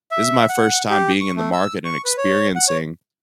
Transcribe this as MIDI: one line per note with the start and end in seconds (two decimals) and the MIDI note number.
0.12 0.46 76
0.49 0.81 78
0.91 1.11 67
1.21 1.33 85
1.37 1.50 57
1.53 1.74 88
1.85 2.02 85
2.05 2.16 71
2.18 2.47 73
2.56 2.66 78
2.68 2.77 73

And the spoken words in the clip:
this is my first time being in the market and experiencing